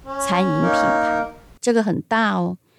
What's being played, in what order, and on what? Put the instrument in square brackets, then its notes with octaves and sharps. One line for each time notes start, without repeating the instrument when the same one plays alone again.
[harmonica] C#4
[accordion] A#3 D#4 A#4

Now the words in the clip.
餐饮品牌，这个很大哦。